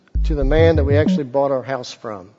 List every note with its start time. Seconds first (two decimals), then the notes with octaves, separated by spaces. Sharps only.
0.15 G#1
0.42 D1
0.59 F#2
0.75 D#2
0.90 G2
1.06 F#3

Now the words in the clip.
to the man that we actually bought our house from.